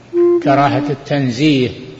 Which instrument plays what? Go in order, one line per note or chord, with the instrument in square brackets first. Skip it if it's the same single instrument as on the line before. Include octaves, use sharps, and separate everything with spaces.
[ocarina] F4
D4